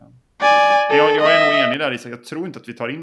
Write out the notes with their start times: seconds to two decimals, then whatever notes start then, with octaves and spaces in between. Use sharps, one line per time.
0.41 D5 G#5
0.90 A4
1.22 D#5 E5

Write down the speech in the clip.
Men jag, jag är nog enig där Isak, jag tror inte att vi tar in